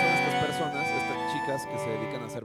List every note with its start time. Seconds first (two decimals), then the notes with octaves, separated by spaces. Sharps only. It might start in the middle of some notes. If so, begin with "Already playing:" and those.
Already playing: C#3 F#3 B3 G5
0.31 F#5
0.74 A2 E3 B3 G5
1.17 A5
1.61 D3 G3 D4